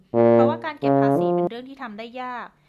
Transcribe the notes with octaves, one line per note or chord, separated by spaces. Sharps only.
A#2
C#3
F3